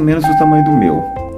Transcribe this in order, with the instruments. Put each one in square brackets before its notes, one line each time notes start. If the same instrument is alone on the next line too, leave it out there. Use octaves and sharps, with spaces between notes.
[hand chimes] G5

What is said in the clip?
menos do tamanho do meu,